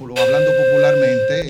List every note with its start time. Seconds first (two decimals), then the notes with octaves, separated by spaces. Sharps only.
0.17 C5